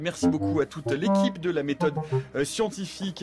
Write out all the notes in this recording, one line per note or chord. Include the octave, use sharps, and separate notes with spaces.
F2
G2
A#2
G3
F3
D#3
C3